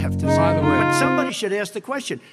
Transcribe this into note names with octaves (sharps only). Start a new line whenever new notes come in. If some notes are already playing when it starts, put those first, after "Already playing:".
Already playing: F#1
C#3 D#4
D#4 F4
C4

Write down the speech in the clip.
have to say. By the way. But somebody should ask the question.